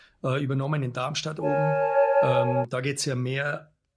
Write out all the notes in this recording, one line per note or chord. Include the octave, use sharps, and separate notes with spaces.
A#4 C#5 G#5 A5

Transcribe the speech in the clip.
äh, übernommen in Darmstadt oben. Ähm, da geht's ja mehr